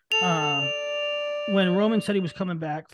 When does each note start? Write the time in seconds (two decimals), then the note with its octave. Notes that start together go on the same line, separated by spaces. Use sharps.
0.12 A4 F7
0.60 D5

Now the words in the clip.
uh when Roman said he was coming back.